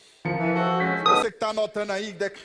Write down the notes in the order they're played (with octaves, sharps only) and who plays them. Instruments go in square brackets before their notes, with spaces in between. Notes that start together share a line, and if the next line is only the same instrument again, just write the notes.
[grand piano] F3 A#4 C#7
[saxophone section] E3
F#4 A4 C5
[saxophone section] G#3 C#4 [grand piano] G6 B6
[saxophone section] G#3 B3 D#4 [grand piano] A4 [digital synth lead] D#6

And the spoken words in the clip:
Se você que está anotando aí,